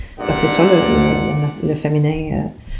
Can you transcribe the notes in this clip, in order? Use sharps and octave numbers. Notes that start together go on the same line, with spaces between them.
G#1 G2 A#2 D5 F#5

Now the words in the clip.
Parce que c'est ça, le, le, le féminin, euh,